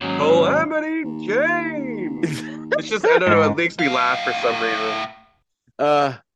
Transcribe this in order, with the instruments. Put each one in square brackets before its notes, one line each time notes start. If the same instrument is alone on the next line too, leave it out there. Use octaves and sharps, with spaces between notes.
[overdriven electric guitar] D#2 G#2 [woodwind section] F#3 C#4
[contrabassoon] D#2
[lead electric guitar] G#2 [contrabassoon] E3
[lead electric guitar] A2 F5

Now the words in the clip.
Calamity Jane. It's just, I don't know, it makes me laugh for some reason. uh